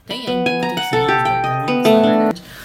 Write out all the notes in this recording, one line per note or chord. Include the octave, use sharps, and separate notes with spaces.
B5
B3
G#5
A#5
F#5
A4
G4
G5
D#5
B3
A3
D4